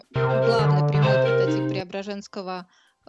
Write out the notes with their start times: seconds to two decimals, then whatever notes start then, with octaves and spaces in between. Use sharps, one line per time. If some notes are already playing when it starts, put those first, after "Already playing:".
0.15 C3 A#4
0.29 C5
0.42 A#4
0.59 D3
0.95 D3
1.03 C3 C5
1.25 A#4
1.46 D#4